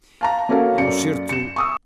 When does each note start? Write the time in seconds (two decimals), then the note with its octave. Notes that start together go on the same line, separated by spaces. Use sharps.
0.21 F5 A5 A#5
0.49 A#3 C#4 F#4 A4 A#4 F5
0.78 F#2 D5 C#7
1.29 C#7 E7
1.56 C#6 D#6 E6